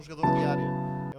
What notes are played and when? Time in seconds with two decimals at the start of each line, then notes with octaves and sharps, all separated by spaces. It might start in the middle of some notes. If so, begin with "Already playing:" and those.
0.23 C#3 F#3 B3 E4 A5